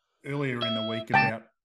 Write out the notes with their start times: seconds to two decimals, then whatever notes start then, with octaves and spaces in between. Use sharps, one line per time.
0.62 E5
1.14 C#2 G5 A5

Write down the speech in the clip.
earlier in the week about